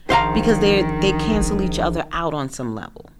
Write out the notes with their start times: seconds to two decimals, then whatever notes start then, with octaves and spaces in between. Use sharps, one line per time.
0.10 A#1 D#3 C5 F5 A#5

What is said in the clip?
because they they cancel each other out on some level.